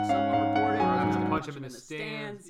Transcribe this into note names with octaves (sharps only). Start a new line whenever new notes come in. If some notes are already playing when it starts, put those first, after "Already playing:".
Already playing: G#2 F#5
C#4 F5
G#2 F5
C#4 F#5
F#3 G#5
G#2